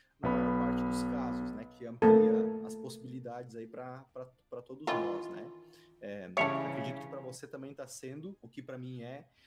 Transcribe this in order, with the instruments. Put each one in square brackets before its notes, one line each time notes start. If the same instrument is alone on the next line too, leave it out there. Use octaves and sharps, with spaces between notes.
[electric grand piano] B1 B3 B5
[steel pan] A3 A#3 A4
[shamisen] D#3 E3 C#4 [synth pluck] F4
[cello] C#3 E3 [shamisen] G3 C#4 D4 [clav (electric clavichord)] C#5 [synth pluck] E5